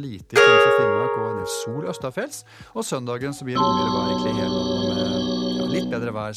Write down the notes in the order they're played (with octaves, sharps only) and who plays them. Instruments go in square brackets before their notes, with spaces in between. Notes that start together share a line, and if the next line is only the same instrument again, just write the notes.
[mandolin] G#4 A#4 C#5
[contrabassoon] B1 [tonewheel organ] F#4 G4 C#5 [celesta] A5 C6 E6